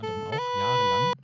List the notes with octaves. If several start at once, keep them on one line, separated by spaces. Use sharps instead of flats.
A4
A4
B4